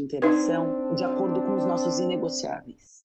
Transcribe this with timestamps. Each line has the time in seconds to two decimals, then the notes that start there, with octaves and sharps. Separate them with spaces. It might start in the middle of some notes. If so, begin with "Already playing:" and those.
0.22 C4 D4 D#4 B4